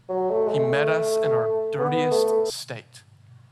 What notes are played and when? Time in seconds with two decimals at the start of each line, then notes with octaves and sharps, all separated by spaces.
0.09 F#3
0.30 A3
0.47 G#3
0.51 A3
1.79 B3
2.11 A3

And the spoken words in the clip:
He met us in our dirtiest state,